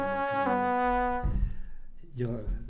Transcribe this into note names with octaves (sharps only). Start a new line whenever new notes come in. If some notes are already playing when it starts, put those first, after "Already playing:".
Already playing: C#4
B3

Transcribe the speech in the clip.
om man kan gör,